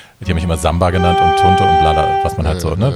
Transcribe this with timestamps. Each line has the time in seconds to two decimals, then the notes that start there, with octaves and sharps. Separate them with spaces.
0.22 F#3
0.91 G4 G5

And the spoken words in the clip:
die haben mich immer Samba genannt und Tunte und blala, was man halt so, ne?